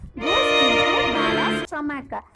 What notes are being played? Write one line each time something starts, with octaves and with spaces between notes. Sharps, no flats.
D4 F4 A#4 D5 D#5 A#5
D2 D4 E4 F4 G6